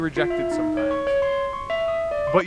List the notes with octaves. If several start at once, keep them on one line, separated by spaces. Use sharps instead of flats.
F4
E5
D#4
C#5
C#6
C#5
C6
C#6
E5
D#6
D5
C6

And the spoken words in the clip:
rejected sometimes. But